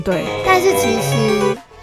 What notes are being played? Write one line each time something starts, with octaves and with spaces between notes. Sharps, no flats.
D#3
G#2
B2
G2
G5
C#3
C#5
G4
B4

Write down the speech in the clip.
对，但是其实